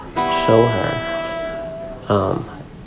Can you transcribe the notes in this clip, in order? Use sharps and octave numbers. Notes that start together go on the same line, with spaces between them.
G3 B3 E4 B4 E5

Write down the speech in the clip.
show her. Um,